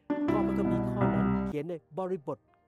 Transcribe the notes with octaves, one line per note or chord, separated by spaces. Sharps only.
D4
C2 E4
B2
C2